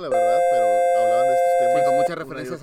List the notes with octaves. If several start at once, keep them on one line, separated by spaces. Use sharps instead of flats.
C5 F5